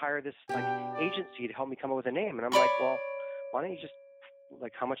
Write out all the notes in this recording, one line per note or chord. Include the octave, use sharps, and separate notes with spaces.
B2 D4 G4 G5
D5
C#5 D5 B5 C#6